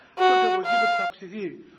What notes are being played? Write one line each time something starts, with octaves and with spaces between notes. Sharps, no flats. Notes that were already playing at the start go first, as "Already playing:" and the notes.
F#4
F5